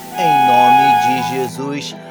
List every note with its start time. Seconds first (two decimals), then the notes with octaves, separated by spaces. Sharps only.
0.16 F#5 G#5